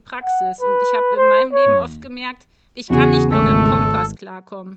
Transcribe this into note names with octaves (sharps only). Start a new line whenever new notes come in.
F#5
B4
C5
C#5
E2 C#3 F#4 G#4
G#1 A3 A4